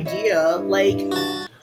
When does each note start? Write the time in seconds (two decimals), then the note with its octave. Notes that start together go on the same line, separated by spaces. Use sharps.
0.05 E4 C#5 D#5
0.57 G2
1.12 F#4 A5